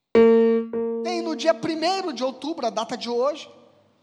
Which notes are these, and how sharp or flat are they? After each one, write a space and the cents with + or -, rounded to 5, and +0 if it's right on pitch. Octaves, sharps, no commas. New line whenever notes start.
A#3 -40
A#3 -25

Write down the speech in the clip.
tem no dia 1 de outubro, a data de hoje,